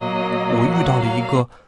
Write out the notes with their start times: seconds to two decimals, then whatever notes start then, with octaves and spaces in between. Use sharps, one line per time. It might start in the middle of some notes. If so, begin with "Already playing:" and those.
Already playing: A#2 F#3 A#3 D#5
0.71 F#5
1.01 F5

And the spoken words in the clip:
我遇到了一个